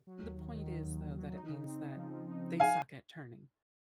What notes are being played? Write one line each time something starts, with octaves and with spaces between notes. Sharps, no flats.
F#3
D#2
D#3
D#3
D#3
D#2
D#2
F#3
D#4
C#3
C4
D#4
F3
F3
D#4
D#4
F3 F5 G#5